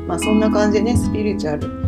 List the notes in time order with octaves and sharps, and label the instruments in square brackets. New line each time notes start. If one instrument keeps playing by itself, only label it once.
[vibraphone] G#3 B3 D4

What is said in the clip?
まあそんな感じでねスピリチュアル